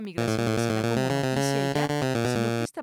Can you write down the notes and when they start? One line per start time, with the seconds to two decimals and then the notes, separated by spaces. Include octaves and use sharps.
0.17 A#2
0.28 A2
0.38 A#2
0.47 A2
0.57 A#2
0.70 A2
0.83 A#2
0.97 C3
1.10 C#3
1.23 C3
1.36 C#3
1.75 D3
1.89 D3
2.02 C3
2.15 A#2
2.25 B2
2.35 A#2